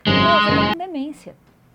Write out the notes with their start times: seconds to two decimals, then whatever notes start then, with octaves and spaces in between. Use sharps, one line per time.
0.07 G#1 F#2 C#3 F#3 G#3 C#4
0.48 F#1 D#3 A#3 C#4